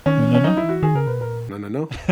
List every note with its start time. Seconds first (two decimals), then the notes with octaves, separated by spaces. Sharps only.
0.06 D#3 C#4
0.25 E3
0.35 C#4
0.44 F#3 D#4
0.57 E4
0.64 E3
0.69 F#4
0.83 D#3 G#4
0.95 C#3 A#4
1.07 B2 B4
1.20 A#2 A#4